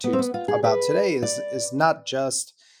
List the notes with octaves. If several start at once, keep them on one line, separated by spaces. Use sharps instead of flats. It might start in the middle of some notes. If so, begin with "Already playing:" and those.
B3
C4
B3
F4
G#4
B4
D5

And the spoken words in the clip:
to t- about today is is not just